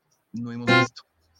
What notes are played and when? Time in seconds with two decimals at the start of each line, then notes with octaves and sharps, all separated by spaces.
0.68 B2 C4 F4